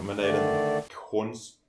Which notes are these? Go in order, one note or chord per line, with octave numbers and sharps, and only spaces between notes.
D3 D#3 A3 D5